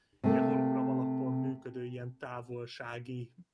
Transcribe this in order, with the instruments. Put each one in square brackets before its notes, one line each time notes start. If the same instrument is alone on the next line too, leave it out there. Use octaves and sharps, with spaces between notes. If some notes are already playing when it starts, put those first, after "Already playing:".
[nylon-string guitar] C3 A3 A#3